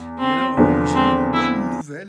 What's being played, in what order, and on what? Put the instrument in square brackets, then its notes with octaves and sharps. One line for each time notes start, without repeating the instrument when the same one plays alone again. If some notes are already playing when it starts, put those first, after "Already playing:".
Already playing: [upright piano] E2
[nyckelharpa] C4
[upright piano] E2 D3 F3 B3
[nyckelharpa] C4
E4